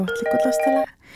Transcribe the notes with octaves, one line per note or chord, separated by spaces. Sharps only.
A#4
D#5 G5
A#4
D#5 G5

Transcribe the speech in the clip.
ohtlikud lastele.